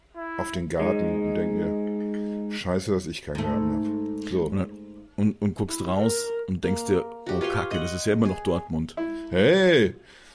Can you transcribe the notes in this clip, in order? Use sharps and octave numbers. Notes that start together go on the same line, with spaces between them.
E4
G#3 D#4
G#2 A3
E4
A#4
A#3
F#4 G4
F4 B4 C#5 C6
D#5 F#5
G#4
E4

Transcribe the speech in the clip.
auf den Garten und denk mir, scheiße, dass ich keinen Garten hab. So. Und und, und guckst raus und denkst dir, oh Kacke, das ist ja immer noch Dortmund. Hey,